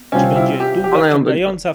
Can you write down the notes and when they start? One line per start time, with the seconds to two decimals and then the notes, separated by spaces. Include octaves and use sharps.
0.12 C3 G3 C4 C#4 F4
0.36 E4
0.60 G4
0.84 G4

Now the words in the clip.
czy będzie długa, wciągająca,